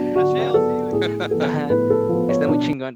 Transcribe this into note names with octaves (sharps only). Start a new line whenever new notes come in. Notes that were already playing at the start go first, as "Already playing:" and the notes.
Already playing: D3 F#3 B3 D4
D3 F#4
F#3 B3 A4
A2 G#4
F3 B3 A4
A2 B4
A4
F3 B3
C#5
B2 D4